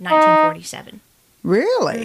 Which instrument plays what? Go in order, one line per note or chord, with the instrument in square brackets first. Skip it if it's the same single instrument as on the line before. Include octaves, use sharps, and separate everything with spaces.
[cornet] D#4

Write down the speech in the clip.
1947. Really?